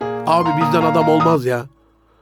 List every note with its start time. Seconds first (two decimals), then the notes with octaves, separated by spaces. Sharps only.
0.01 A#2 A#3 G#4
0.40 C6
0.45 F5 A#5
0.61 A#2 A#3 A#5 D#6
0.81 F5 A#5
1.01 F5 A#5
1.20 A#2 A#5 D#6